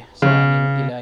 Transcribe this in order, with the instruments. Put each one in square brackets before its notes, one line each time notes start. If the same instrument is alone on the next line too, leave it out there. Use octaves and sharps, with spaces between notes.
[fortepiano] C#3